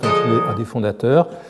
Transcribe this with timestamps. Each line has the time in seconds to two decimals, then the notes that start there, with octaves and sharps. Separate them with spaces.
0.03 D3 F3 G#3 D#4 D#5